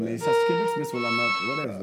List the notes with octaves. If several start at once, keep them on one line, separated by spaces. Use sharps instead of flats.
A#4
C#6 E6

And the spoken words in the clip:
mais ça, Québec se met sur la map. Whatever.